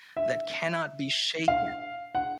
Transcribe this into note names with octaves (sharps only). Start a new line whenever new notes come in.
E5
F5
F#5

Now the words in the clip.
that cannot be shaken.